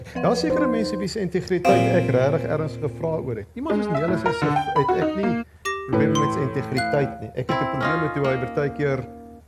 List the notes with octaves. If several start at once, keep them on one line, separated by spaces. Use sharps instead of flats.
F3 B4 F#5
D#4 C5
A#2 F#3 C4 G4 F5
G#3
E5
A2
A#4
D3
G5
B5
F#4
D#4
A#3
G4 D6 A#6
A2 E3 B4
C6
F5 F#6
C4 E4
C#4 D#4 F4
A#3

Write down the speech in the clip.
nie. Daar's sekere mense wie se integriteit ek regtig ernstige vrae oor het. Iemand soos Nelis is 'n het ek nie probleme met sy integriteit nie. Ek het 'n probleem met hoe hy partykeer